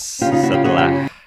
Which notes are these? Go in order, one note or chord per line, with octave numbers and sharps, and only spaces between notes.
C#3 F4 G4
D#4 F4
E4 F#4
F4 G4
F#4 G#4
F4 G4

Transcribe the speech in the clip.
setelah